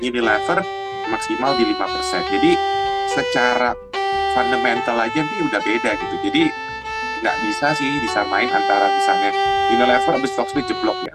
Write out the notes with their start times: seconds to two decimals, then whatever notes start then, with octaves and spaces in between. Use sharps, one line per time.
0.21 G4
0.62 G4
1.04 A4
1.45 F#4
1.86 F#4
2.27 G4
3.11 B4
3.93 G4
4.76 A4
5.58 A4
6.00 G4
6.41 A4
6.83 A4
7.24 A4
7.65 A4
8.08 F#4
8.49 G4
9.32 G4
10.14 G4
10.56 F#4